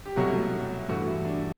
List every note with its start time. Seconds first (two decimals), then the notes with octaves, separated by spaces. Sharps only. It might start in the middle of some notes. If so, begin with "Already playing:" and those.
0.06 G4
0.16 C2 B2 F#3 A3 F#4
0.88 G2 E3 A3 F#4
1.07 E4
1.25 D4